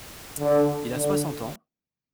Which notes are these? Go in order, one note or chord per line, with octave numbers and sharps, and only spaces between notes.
D3
D3